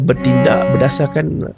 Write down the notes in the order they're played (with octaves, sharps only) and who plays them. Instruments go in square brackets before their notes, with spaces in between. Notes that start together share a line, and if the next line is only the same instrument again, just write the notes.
[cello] F#3 C#4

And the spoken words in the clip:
bertindak berdasarkan